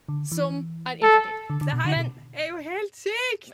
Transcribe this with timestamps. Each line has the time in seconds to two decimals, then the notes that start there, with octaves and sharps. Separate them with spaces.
0.09 D3
0.32 E3
1.03 A4
1.50 D3
1.61 D3
1.73 B2
1.85 D3
1.96 B2